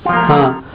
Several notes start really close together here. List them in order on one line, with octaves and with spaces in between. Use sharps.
F4 F3 A#3 A#4 A3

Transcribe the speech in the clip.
হ্যাঁ